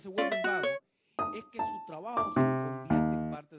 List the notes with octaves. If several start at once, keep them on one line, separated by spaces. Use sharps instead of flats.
C#4 F4 D5
E5
F#4
C#5
D#6
A5
D6
C3
D#2